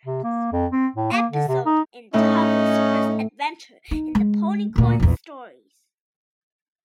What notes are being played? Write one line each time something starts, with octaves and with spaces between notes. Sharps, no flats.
C3
A#3
F2
C4
A2
A#3
D3
C3
D#4
A2 C#4 D#4
D#4
G#3
D2 A#2
A#1 E2